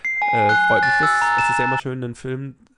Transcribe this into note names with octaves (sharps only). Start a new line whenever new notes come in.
C7
G#5
F#6
A6
E6
A#5
E7